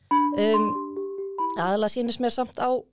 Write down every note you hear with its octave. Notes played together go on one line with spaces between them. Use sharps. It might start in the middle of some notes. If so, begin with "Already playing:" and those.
D4 B5
D5
D4 C6
G4
G4
G4
E4 B5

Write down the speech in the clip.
Um, aðalega sínist mér samt á